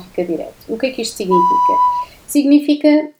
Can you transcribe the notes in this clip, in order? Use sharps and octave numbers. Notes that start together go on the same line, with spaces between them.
B5